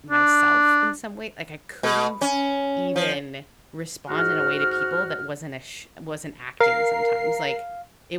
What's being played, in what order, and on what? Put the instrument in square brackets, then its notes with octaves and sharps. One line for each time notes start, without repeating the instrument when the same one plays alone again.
[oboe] D4
[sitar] B2
C#4
F3
[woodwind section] G#2 F#4 F6
[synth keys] A#4 C7 [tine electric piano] F5